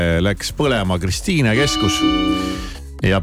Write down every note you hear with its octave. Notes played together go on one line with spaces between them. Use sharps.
D#4 D5 F#5
F#2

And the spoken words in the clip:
läks põlema Kristiine keskus ja